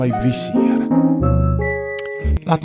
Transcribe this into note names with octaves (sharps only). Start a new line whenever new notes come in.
D#5 F#5
A#3 C4 D#4 G4 A4
E3 C4 C#4 D#4
D2 B2 F3 C#5 E6
G#4 C#5 B6
D2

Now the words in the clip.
my visie, Here. Laat